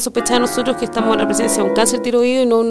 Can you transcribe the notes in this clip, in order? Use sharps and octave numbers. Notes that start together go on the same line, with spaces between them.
D4 F4 F#4 G#4 F5
D#2 G4 G6
G#3 C#4 E4 F4 G5
A#4 B4